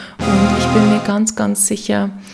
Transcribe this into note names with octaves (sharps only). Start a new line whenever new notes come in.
E2 B2 G#3 C4 F5 D#6